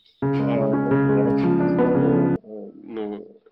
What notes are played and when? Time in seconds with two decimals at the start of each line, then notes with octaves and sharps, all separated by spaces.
0.22 C#3
0.40 G#3
0.57 C#3
0.73 C#4
0.91 C#3
1.09 G#3
1.25 C#3
1.43 F3
1.60 D4
1.78 B3
1.95 C#3
2.13 F3